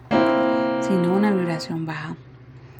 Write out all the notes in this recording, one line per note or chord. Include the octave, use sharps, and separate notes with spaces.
A#3 C4 E4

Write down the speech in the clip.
sino una vibración baja.